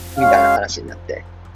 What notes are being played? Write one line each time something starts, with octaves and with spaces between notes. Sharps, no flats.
G#3 C#4 F#4 F5